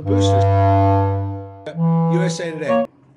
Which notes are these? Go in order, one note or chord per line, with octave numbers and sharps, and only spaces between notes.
G2
E3
A#3 C#5